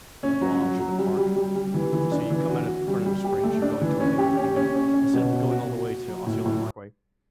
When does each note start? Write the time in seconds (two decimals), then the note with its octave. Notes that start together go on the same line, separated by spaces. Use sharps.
0.23 C#4
0.41 F#3
0.61 F#3
0.80 F#3
0.98 G3
1.17 G3
1.36 G3
1.56 G3
1.74 E3
1.93 E3
2.12 D4
2.30 E3
2.50 F#4
2.68 F#4
2.88 G3
3.06 G3
3.25 G4
3.43 A3
3.62 D4
3.81 E3
4.00 C#4
4.18 G4
4.37 C#4
4.56 C#4
4.76 C#4
4.94 C#4
5.13 B2
5.32 B2
5.51 F#4
5.70 F#4
5.88 F#4
6.08 F#3
6.27 A2
6.46 A2